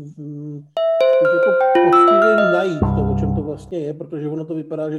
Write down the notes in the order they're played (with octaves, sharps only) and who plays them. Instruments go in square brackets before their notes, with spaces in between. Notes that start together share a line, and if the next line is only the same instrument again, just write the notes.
[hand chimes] E5
C5
C5
F6
C5
G5
F4
E6
E5
F6
D#5
[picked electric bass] C2 G2